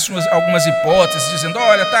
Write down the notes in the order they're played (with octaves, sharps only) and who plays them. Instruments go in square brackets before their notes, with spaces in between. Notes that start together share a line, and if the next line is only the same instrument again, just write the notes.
[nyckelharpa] E5
D#5
D#5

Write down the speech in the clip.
suas, algumas hipóteses, dizendo: olha, está